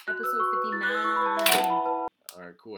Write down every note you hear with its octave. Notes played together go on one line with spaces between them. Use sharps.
F#4 F#6
B4 E6
F#4 C#6
B4
E4 A6
F#6
B4
E6
E4 C#6
B5
B4 A5
E4 E5
F#5
B4
A5
E4 B5
B4 A5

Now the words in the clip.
Episode 59. All right, cool.